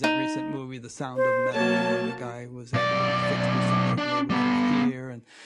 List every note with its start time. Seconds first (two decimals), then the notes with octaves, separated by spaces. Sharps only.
0.04 D#4
1.16 C5
1.54 F#3 A#3 C#5 A5
2.74 B1 D5
3.98 D4
4.30 G3 B3